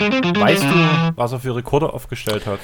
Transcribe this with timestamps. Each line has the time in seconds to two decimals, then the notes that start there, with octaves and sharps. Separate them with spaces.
0.01 G#3
0.12 C4
0.24 F3
0.36 G#3
0.48 G3
0.62 C#3
0.71 E3